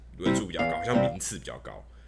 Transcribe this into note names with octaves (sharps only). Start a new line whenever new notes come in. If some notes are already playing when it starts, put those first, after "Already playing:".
C3 G3 C4 E4
E2 F5
C3 G3 C4 E4